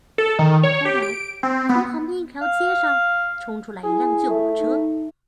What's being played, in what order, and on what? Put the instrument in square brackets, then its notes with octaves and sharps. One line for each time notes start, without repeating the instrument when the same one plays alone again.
[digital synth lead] A4
D#3
C#5
G4
D7
C4
B3
[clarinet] F5
[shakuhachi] E4 [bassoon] G#4
[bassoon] A3
[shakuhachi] D#4